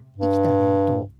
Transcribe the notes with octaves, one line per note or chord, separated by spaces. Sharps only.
G2